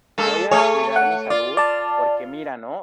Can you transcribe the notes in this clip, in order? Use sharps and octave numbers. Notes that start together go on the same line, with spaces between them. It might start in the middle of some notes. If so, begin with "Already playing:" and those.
G#3 A#3 A4
A3 G#4 C#5
F#5
F4 D5
D5 A5